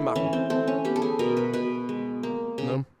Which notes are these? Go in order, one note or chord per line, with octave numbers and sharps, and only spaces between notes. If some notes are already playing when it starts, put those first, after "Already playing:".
Already playing: A3 E4
E3 C#4
C4
A3 C4
C#4
B3 G4
A4
G#4
B2 A#4
B4
B2 B4
G#3
A#3
C#3